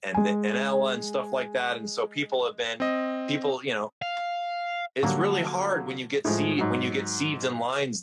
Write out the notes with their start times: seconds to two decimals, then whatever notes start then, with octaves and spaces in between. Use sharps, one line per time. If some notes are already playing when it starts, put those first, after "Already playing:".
0.14 G#3 G#5
2.80 C4 D#5
4.02 F5
5.03 D3 F#3 G3 A#3 F#4
6.25 A2 F3 G#3
6.58 G#2 F#3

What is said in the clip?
and, the, and Ella and stuff like that. And so people have been, people, you know, it's really hard when you get seed, when you get seeds and lines